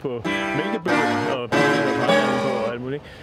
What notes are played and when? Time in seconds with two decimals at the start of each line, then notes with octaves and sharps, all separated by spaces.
0.25 G2 G3 E4
0.88 A2 A#3 D4
1.52 A2 C#3 E4
2.08 G2 G#3 C#5